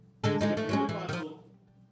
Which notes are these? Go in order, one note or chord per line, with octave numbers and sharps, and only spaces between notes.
D3 G#3 A4
D3 G#3 D#4
A3
F#3 G#3 C#4
E3
D#3 F3